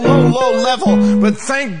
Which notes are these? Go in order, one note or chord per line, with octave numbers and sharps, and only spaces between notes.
D#3 B3 D4 F4 A#4 D5
C5
G#3 B4